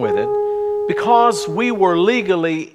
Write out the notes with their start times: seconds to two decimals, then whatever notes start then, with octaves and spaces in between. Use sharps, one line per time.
0.03 G#4